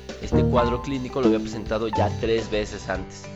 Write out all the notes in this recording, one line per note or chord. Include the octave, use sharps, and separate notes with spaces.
D#2 A#2 D#3 A#3
A1 A5 C6
A3 E4
G2 A5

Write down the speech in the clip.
este cuadro clínico lo había presentado ya tres veces antes.